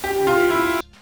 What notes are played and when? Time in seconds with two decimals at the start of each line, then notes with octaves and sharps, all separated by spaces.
0.04 G4
0.27 F4
0.50 E4